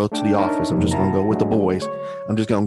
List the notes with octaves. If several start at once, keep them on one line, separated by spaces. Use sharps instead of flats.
A3 D4 G5
D4 D#4 A#4 C#5 E5 A5
F2 C3 D#3 F#3 A#3
E4 F#4 A#4 A5 A#5
D3 F#3 G#3 A3
C#5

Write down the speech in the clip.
go to the office. I'm just going to go with the boys. I'm just going